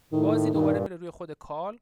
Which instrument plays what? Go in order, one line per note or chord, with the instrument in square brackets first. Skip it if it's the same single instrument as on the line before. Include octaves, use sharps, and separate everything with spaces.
[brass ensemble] A2 [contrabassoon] D#3
[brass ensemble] G2 A#2 [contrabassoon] D#3